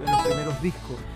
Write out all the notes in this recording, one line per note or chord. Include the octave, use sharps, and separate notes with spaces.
G#5
G#4
E4
B4
E5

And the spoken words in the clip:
en los primeros discos,